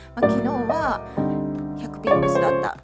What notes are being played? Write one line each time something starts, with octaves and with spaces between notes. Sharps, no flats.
A2 F#3 A#3 D5
D#5
D3 G3 C4 D#4
C#5
C#3 F3 G#3 D5
C#5
C5
C5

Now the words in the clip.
あ、昨日は 100ピップスだった。